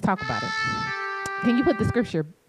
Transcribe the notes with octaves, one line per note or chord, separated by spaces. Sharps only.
A4
G4